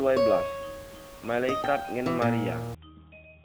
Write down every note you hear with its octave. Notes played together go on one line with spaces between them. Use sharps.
C#5
D#5
G5
E3
A#2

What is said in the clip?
12 Malaikat ngen Maria